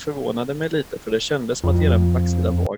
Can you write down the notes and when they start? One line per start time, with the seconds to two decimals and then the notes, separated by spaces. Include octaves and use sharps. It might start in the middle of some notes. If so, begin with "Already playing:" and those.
1.64 F2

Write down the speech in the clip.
förvånade mig lite, för det kändes som att er backsida var